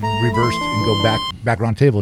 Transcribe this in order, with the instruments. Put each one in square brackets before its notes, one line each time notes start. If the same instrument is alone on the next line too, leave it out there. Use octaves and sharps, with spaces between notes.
[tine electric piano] A3 [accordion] A#5
[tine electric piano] A3
[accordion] B5
[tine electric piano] E3 [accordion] C6
[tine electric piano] D4
E3
D4